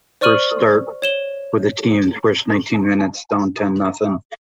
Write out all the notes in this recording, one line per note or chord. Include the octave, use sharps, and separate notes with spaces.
C5 D5 C#6 F6 D#7 F#7
C#5 E7 G7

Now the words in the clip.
first start for the team. First 19 minutes, down 10 nothing.